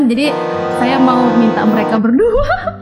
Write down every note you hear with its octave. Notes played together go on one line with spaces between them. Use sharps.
D#3 F3 B3